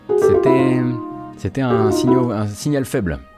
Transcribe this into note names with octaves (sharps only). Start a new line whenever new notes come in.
F#4 G#4
G4 A4
F4 G4
E4 F#4
D#4 F4
G4
F#4
D#4 F4
E4 F#4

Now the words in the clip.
C'était, c'était un, signal, faible.